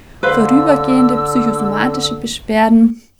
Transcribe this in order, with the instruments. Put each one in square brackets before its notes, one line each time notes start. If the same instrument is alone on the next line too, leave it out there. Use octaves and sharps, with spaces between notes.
[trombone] D3 [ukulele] B4 C5 F5 [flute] E6